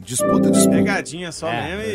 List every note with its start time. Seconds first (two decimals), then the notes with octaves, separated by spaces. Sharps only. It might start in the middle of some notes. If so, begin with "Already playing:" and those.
0.19 A1 G2 G3 C4 D5
0.52 E5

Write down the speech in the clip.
Disputa, disputa. Pegadinha só É, mesmo é.